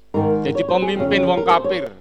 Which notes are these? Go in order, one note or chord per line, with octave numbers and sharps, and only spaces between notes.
G#2 D#3 A#4
C#5
C5
G#4
F2 C#3
A#4
C5
C#5